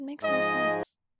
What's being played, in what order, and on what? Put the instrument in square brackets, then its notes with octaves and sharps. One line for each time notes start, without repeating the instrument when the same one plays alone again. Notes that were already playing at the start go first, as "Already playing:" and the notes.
[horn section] G#2 F3 G#3 D#5